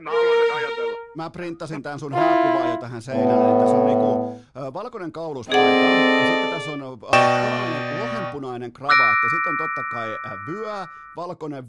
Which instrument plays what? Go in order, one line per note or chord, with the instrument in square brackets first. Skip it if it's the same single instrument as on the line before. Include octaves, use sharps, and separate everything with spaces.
[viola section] A#4
[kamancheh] E4 F4
[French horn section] A2 B3
[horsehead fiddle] C4 [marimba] G#4 F#5 [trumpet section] A4 D#5 [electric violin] D5
[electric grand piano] B2 D5 D#5 G5 C#6 E7
[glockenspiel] D6 E6 F#6 A#6 D7